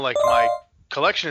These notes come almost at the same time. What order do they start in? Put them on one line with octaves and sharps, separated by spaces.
D5 D#5 C6 F5